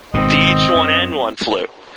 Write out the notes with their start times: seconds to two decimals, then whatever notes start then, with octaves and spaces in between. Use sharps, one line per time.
0.14 G#1 B2 D#3 C4 D#5
0.75 F#2